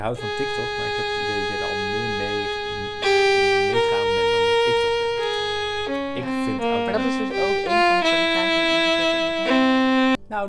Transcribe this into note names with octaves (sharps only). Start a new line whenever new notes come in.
G#4
G4
A#4
G#4
C#4
C4
A#3
C4
G4
F4
E4
C4